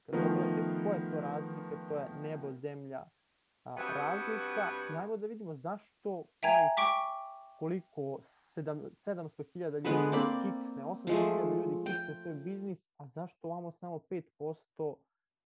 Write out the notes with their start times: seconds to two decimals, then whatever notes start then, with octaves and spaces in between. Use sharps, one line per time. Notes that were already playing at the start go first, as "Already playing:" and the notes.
0.13 D#3 F3 A3 B3 A#4
3.77 G2 B3 C4 F#4
6.43 E5 G5 G#5 A#5 G#6
6.77 G5 C#6 D6 B6
9.85 D3 G#3 B3 B4
10.12 A#3 C4 D5 B5
11.07 F3 G#3 A3
11.86 G5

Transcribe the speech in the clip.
Kad pogledate koja je to razlika, to je nebo, zemlja razlika i ajmo da vidimo zašto onih koliko 700.000 ljudi kiksne, 800.000 ljudi kiksne svoj biznis, a zašto ovamo samo 5%